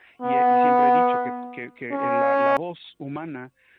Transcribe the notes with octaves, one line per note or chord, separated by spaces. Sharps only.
B3
C#4